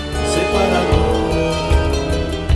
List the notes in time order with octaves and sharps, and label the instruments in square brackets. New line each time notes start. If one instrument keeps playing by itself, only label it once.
[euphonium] A#2 [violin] G#4 D#5
[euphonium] A#3
A2
[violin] A#4 D#5
[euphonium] C#3
[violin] D#4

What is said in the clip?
separarlo.